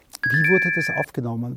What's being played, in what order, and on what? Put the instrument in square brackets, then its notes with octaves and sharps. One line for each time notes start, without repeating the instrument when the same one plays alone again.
[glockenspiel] G#6
A6
D7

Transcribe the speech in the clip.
wie wurde das aufgenommen?